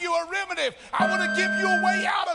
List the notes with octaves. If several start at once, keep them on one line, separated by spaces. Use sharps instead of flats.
G#3 E5 G6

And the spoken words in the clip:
you a remedy. I want to give you a way out